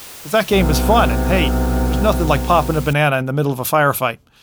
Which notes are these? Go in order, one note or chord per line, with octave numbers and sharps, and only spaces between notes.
B1 C3